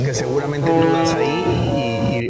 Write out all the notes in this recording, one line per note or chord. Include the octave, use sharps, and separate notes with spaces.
C3 E3 A4
E3
A#3 A4
A#3 F4 C#5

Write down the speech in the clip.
que seguramente tú das ahí y,